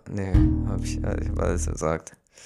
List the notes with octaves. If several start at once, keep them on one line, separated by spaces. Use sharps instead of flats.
D#1 D#4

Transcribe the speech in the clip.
nee, habe ich, ich habe alles gesagt.